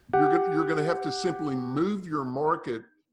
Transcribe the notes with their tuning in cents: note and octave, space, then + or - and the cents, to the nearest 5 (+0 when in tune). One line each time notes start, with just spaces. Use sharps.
G4 +0 F#5 +0